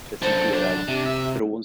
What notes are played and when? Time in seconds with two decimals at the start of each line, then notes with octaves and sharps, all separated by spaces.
0.22 F#2 D3 A4 B4 C5
0.54 D4
0.88 C3 G4
1.06 E5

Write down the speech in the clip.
presenterar från